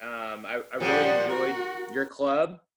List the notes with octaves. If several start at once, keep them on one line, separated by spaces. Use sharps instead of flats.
A#2 F3 G3 G4 F#5
F#4 A#4